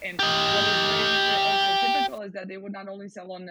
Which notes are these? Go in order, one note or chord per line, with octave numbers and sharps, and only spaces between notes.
G4 D#5